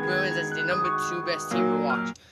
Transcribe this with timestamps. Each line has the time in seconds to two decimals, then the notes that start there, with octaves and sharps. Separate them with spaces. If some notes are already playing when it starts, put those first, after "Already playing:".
Already playing: D#3 G#3 B3 G#6
0.12 G#6
0.31 G#6
0.52 F#6
0.71 D#6
0.84 C#6
1.51 A#2 F#3 A#3
1.90 F6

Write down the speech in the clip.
Bruins as the number two best team to watch.